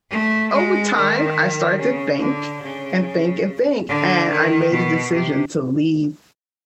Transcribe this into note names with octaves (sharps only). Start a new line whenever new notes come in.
A3
G#3
D#3
C#3
D3
C#3
D3
D#3
B2
C3